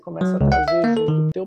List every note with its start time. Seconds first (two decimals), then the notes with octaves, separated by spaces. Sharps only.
0.21 F#3
0.41 C#2
0.52 F#5
0.68 E5
0.84 A#3
0.97 A4
1.08 D#3